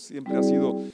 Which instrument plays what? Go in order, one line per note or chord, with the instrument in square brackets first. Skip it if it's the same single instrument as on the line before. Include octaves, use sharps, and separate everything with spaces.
[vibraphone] G3 C4 E4 F#4 G#4 D5